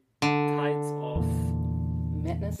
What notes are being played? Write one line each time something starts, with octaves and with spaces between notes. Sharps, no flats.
D3
E2 A#2